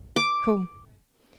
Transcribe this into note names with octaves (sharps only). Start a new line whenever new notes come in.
D6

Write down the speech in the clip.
Cool.